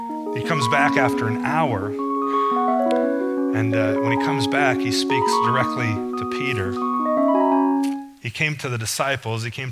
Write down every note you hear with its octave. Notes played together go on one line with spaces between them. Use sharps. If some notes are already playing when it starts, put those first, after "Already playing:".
Already playing: A#3 A#5
D#4
G#4
A#3
C#6
A#3 B5
C#4
G#4
B3
B3
D#4
C#4
G#4
C#4 C#6
C#6
G#4
D#6
G#4 C#6
B3
F#5
B3 E5
C#5
E4
B4
C#4
F#4
C#4
F#4
C#4 C#5
G#4
B5
C#4 A#5
G#5
G#4
G#5
C#4
F#4
C#4
F#4
G#4 A#5
B5
A#3
C#6
A#3 D#6
D#4
B3
F#4
B3 D#6
F#4
F#4
B3
D#6
B3 C#6
C#6
D#4
D#5
C#4 E5
B5
F#4 G#5
A#5
C#4 G#5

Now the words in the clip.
he comes back after an hour. And uh, when he comes back, he speaks directly to Peter. He came to the disciples, he came